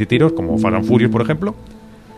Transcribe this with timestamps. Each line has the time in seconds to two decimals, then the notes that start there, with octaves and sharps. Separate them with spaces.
0.11 E3
0.50 A2
0.88 A2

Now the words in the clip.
y tiros, como Fast and Furious, por ejemplo.